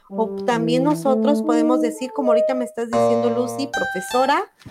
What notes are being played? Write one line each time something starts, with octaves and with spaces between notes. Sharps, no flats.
G3
E3
A3
D#4
A4
D#5
A#2
G5
A5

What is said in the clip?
O también nosotros podemos decir, como ahorita me estás diciendo Lucy, profesora